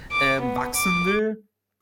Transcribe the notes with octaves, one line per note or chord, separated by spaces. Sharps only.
D6
B3
D6